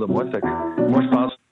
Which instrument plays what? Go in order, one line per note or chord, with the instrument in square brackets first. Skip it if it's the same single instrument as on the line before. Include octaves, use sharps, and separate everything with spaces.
[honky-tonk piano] C3 F#3
E2 F#4
E4
B2 F#3 D4
C4
C4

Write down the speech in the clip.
de moi. moi, je pense